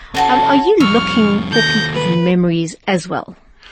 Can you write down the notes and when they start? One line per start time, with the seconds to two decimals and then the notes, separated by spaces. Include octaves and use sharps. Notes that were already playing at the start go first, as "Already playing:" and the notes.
0.15 C4 C#4 F#4 A4 A5
0.80 F2 G3 C#6 E6 F6
1.52 D#2 A4 G6 A#6
1.95 B4